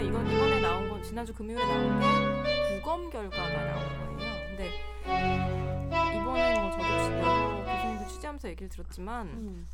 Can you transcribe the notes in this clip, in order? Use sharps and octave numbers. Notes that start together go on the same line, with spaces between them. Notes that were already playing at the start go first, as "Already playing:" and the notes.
Already playing: F#2 C#3 G#3 B3
A4
C#3 G#3 B3 B4
C#5
D5
C#3 E3 A3 C#4 D5
C#5
D5
G#4
F#2 C#3 F#3 C#4 F#4
E4
E4
A2 E3 B3 E4
E4
F#4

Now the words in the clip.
이건 음. 이번에 나온 건 지난주 금요일에 나온 게 부검 결과가 나온 거예요. 근데 이번에 뭐 저도 취- 여러 교수님들 취재하면서 얘기를 들었지만 음.